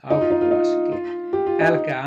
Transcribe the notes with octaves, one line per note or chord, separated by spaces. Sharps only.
D#4
F4
D#4
F4
D#4
F4
G4
F4
D#4